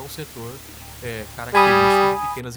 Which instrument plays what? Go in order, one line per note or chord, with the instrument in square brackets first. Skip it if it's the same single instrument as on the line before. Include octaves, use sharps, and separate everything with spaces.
[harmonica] G3 [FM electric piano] G#5 B5 D#6